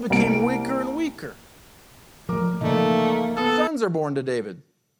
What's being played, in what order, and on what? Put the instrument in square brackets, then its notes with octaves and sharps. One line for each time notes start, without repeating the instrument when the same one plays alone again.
[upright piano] C2 A#3 D7
[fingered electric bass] F3 A3 [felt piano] A#4 D6
[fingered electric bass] C#3 E3 F3 [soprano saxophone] A3 [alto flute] A#3 [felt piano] D#4 D5
[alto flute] B3 [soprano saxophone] A4 [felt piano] D#6 E6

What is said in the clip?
became weaker and weaker. Sons are born to David